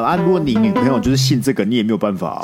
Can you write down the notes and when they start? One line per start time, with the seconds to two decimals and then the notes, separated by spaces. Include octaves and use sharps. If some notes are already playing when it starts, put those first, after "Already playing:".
0.12 F3
0.17 G3
0.46 G3
0.55 A3
0.63 G3
0.76 B3
1.05 C3